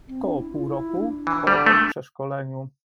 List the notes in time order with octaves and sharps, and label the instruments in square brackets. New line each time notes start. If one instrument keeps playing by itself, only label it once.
[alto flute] C4
D4
E4
F4
E4
D4
[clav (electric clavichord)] E3
G3
A3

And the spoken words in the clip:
Około pół roku po przeszkoleniu